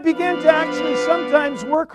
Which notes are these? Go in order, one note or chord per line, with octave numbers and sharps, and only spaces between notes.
F3 B3 D4 B4 F5 B5